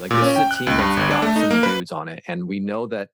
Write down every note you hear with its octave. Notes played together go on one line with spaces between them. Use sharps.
A#2
C#4
G5
F#6
C#2
G2
G1
D4
A3
D#4
A#3
B4